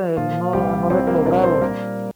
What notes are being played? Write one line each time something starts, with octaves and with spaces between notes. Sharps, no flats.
A#2 F3 F4
C2 G3 G4
C2 C4 C5
A#3 A#4
A#2 D4 D5
C4 C5
G3 A#3 A#4